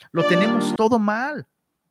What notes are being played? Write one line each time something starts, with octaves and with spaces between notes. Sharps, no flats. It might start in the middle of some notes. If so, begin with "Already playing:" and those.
D#3 G3 A#3 D4 F4 D5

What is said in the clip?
Lo tenemos todo mal.